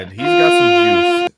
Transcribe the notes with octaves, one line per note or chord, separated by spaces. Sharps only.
F4